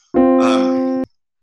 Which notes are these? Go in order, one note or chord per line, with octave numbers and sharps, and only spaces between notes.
C4 F4